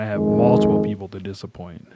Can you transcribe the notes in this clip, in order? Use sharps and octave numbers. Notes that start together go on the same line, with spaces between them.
F2 D#3 G#3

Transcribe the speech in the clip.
to have multiple people to disappoint